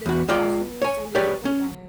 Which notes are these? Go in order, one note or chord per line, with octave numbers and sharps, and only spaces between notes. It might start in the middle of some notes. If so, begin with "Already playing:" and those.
E2 F#4
G#3 F4 D5 G5
C#5 G#5
G4 G#4 B4 C#5 D5
C#4